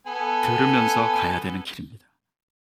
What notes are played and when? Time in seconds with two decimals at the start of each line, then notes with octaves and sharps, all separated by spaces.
0.07 B3 A4 G#5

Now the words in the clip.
들으면서 가야 되는 길입니다.